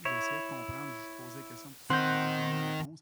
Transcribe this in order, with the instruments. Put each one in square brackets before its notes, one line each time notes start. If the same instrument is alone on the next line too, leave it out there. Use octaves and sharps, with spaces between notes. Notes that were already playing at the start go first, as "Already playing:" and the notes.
[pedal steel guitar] E4 C#5
[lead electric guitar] D#3 D#4 [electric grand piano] C4 [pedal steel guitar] F#5 [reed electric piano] C6 G6